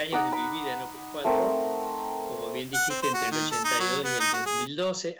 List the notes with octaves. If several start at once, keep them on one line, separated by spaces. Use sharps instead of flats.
D#4 F#5 A#5 D6
B5
A3 C4 A#4
F#5
C4
C5
F#4
D#3
A4
D#4
F#3
B3
D#4
F#4
G#4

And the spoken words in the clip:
años de mi vida en Opus 4, como bien dijiste, entre el 82 y el 2012.